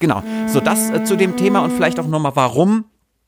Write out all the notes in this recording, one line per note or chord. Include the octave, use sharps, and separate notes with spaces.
A3
B3